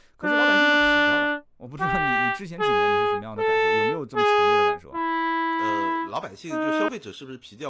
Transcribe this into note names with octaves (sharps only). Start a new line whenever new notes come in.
D4
G4
G#4
A4
G#4
E4
D#4